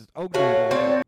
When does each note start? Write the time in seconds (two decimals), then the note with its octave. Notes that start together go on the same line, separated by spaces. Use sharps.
0.34 A3 F#4 C#5 F5
0.71 C4 C#5 D5